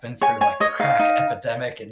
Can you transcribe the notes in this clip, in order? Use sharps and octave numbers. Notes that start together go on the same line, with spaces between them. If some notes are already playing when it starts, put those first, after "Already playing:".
C#5 G#5
C#5 G#5
C#5 D#5
D#4 F5
D#4